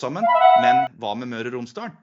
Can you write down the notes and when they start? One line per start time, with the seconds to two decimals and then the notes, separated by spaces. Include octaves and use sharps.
0.22 F5
0.28 B5
0.34 E5
0.40 F#5